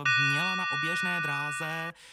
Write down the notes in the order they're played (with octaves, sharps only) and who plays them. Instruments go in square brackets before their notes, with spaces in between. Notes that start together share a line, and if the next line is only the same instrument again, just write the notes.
[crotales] D6 F#6 A#6 D#7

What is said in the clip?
měla na oběžné dráze